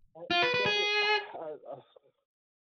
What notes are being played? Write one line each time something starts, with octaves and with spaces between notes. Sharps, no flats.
F4
B4
B4
G#4